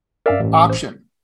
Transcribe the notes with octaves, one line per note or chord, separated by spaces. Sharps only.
G2 C#4 A#4 D5 E5 F5
A1
C5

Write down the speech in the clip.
option